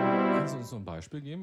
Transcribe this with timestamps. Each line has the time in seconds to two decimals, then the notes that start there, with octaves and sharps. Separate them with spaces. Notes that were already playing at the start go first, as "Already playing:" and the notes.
Already playing: B2 G3 C4 E4